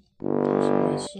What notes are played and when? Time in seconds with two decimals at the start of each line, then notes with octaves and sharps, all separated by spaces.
0.22 G1